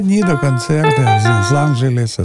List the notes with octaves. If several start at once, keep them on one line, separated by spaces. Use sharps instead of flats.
F4
A4
G5
F4